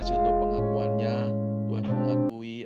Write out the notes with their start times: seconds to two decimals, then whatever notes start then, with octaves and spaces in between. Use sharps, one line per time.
0.01 F1 G#3 F4
0.58 A2 C#4
1.88 B2 C4 D4 G4